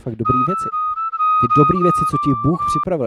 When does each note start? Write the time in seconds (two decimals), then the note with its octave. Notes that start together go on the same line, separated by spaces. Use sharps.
0.25 D#6
0.48 E6
0.72 D#6
0.96 E6
1.12 E6
1.18 D#6
1.50 D#6
1.75 D6
1.80 D#6
2.13 D6
2.53 C#6
2.58 D6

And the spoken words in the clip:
fakt dobré věci. Ty dobré věci, co ti Bůh připravil,